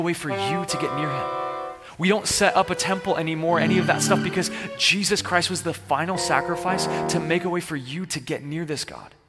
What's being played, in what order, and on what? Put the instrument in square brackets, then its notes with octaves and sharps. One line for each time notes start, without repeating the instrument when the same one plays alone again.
[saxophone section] G3
B3 E4 F#4 C5 D5
[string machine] B4
A2 D3 A3 G4 F#6 G6
C#5
[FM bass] G2
[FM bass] F1 [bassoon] F3 [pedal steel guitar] B4 A#5
[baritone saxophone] D#2 [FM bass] F#3 [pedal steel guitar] F4 E5 G#5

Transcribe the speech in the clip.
way for you to get near him. We don't set up a temple anymore, any of that stuff, because Jesus Christ was the final sacrifice to make a way for you to get near this God.